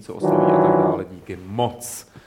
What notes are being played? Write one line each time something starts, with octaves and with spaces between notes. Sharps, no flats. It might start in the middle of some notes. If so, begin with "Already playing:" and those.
D#3 E3 F#3 D4 F4